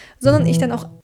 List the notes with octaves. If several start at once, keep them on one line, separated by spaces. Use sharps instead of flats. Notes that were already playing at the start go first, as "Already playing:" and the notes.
B2
A2
E3